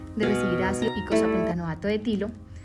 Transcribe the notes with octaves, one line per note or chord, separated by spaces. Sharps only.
B2 F5 F#5 G#5
A#5
G3 A3 E4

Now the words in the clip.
de recibir ácido icosapentanoato de etilo